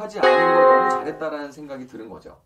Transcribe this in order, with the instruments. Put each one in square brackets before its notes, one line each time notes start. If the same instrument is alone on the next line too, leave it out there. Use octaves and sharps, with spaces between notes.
[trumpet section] C4 [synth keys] F#4 G#4 [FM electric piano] C5 C6 A#6